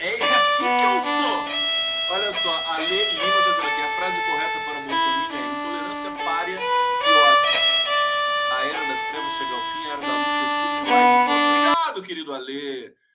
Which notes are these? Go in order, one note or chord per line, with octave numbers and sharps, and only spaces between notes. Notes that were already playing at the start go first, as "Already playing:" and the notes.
D5
B3
D4
E5
E5
E5
D5
A4
E4
D4
A4
B4
D5
E5
D5
A4
E4
D4
B3
D4